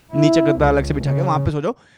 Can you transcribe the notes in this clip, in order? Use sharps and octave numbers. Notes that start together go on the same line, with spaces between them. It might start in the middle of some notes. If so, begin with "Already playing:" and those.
E4
C#2
C#3